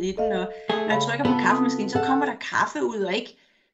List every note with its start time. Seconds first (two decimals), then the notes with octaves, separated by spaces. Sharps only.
0.17 A4 D#5 F5
0.69 A3 G#4
0.90 C#3 F5 B5
1.25 B3 F4 A4
1.50 C4 D#6
1.95 A4 F#5